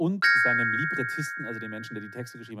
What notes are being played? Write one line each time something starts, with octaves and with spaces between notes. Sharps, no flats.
F6 G6 G#6 A#6 C#7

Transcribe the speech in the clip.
und seinem Librettisten, also dem Menschen, der die Texte geschrieben